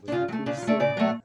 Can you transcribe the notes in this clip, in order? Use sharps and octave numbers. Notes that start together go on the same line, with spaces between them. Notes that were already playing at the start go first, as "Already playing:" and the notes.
D4
C#3 F4
F#3
A3
C#3 D4
F4
F#3
A3 D5
C#3 D5
F#3 A3